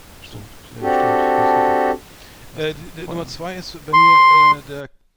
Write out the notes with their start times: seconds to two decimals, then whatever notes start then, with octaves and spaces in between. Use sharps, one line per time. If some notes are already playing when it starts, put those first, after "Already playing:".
0.81 C4 D4 F#4 G4 A4
3.93 C6